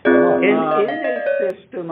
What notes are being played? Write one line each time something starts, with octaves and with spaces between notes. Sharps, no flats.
C4 F4 G#4 D5
D#5
F5
D#5
D5
C#5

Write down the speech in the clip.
By a lot. In, Um, in a system,